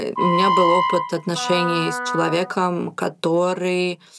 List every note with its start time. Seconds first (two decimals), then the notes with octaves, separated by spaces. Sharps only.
0.16 B5 C6
1.35 B3